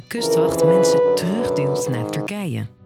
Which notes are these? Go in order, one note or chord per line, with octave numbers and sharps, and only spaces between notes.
F2 C#3 E3 A#4
B4
F#2 D3
B4
G#2 D#3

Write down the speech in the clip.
kustwacht mensen terugduwt naar Turkije.